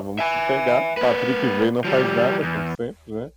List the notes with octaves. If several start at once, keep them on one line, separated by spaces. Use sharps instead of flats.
E5 G#5
A#3 B4
F3 G3
E2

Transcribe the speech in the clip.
vamos se pegar. Patrick veio e não faz nada, como sempre, né?